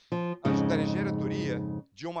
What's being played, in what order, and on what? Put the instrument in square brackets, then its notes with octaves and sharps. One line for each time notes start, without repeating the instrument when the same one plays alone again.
[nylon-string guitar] F3
F2 G#2 C#3 D#4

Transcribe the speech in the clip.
da diretoria de uma